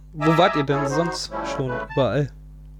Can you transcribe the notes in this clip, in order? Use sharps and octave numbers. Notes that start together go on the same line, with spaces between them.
D#5 E5 G#5 A#5 D6 E6
C#4 E4 G#4 A4 C#5
D#4 F#4 C5
F3 G3 A3 C#4 E4
C#3 E3 G#3 A3 B4
A5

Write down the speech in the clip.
Wo wart ihr denn sonst schon überall?